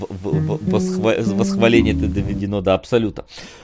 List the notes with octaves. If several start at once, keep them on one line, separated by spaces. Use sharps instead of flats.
D#3
F#3
G3
D#2 C#4
E1 A1 G2